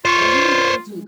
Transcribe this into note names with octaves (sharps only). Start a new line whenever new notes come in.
F4 C5 C#5